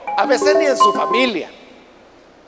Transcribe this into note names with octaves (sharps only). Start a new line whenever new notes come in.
G#5
D4
G4
E5
C6
C#4
F#4